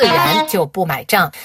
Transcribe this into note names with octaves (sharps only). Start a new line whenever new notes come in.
A#3
E4
F4
D#4